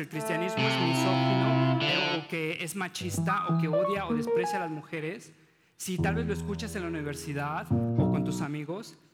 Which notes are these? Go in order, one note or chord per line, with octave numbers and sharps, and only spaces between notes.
A3
C3
E4 F4
D3
G2
E3
D#6
E3
D5
C#6
D#2
A#3
A#4
G#5
E2
A#2
B1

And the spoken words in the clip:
el cristianismo es misógino eh, o que es machista o que odia o desprecia a las mujeres, si tal vez lo escuchas en la universidad o con tus amigos,